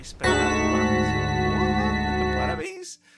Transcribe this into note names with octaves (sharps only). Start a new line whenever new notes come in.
D2 G#2 F#4 A5 B6